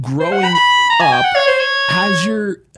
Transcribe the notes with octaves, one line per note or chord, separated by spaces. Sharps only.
C5
F#5
B5
B5
A#5
G#5
G5
F#5
C#5
C5
C#5